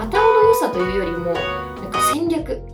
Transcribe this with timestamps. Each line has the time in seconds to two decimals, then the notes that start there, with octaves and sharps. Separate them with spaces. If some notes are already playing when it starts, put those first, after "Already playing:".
0.15 B3 F#4 B4
0.74 B3
0.79 F#4
1.34 B3 F#4 C#5
1.94 B3 F#4 D#5